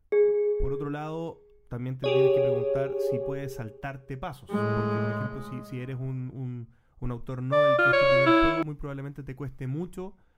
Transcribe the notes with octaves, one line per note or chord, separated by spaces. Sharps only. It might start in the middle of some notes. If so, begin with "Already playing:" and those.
G#4
G4 G#4 C#5
A2 G#3
D5
F4
C#5
E4